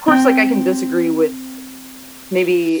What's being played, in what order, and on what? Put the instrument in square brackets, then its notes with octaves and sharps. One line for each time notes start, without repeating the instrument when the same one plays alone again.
[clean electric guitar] C4 G5